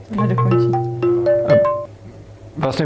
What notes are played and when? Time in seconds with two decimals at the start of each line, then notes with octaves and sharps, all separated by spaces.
0.18 B2
0.38 B2
0.51 F4
0.73 G5
1.03 F4
1.26 D5
1.50 D5
1.65 C6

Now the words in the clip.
to nedokončí. Vlastně